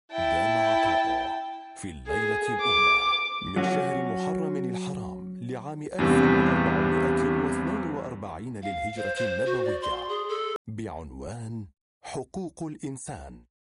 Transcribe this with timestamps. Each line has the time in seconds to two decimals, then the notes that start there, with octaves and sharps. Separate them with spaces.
0.12 E4 G5 A5
2.07 G#4
2.60 D6
3.56 F#3 C#4 F#4
5.99 E2 G2 C3 E3
8.63 F5
8.97 C5
9.15 C5
9.46 F#4
9.65 D5
9.82 C6
10.09 G#4
10.29 A4